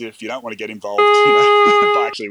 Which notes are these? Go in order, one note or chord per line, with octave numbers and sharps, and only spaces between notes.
G#4